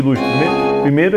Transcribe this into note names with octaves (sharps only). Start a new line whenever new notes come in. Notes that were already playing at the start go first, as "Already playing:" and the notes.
C#2 C4 F#4 G#5
C#2 G#4 A5 D#6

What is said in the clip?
luxo? Primeiro, primeiro